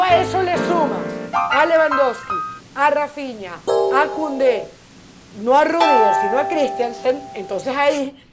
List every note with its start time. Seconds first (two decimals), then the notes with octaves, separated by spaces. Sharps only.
0.09 G#1 A4 G7
0.54 F3 G3 A3 A#3 C4 D4
1.33 F5 G5 A5 C6 D6 D#6
1.50 A5 D#6 F6 B6 C#7 F7
1.91 C6 D#6 E6 G6
2.30 D#6
3.68 G4 A#4 C5 D5 E5 G#5
5.80 G4 E5 A5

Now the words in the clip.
a eso le sumas a Lewandowski, a Rafinha, a Koundé, no a Rudiger, sino a Christiansen, entonces ahí